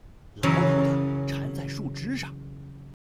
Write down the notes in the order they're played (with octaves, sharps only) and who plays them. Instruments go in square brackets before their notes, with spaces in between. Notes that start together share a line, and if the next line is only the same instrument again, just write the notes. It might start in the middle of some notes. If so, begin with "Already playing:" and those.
[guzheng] F#2 C#3 E3 F#3